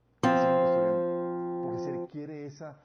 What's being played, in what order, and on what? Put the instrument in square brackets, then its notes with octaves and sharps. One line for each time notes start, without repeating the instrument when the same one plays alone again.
[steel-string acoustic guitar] F3 C4